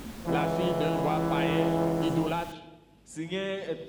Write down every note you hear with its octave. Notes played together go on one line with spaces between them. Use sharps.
C#2 E3